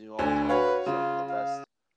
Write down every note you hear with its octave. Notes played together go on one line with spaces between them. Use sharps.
D2 D3 C5 G#5
F#4 B4 C#5 F5
C#3 F4
F5